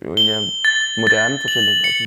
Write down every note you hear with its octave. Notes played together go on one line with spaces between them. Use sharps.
G7
A6
A6
F#7
C#7